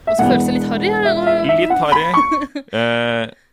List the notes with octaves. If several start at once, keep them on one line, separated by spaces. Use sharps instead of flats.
E5
E1 E2 E3 B3 F#5
E5
E5
E5
F#5
B5
C#6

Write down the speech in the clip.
Og så føles det litt harry. Og, Litt harry, eh,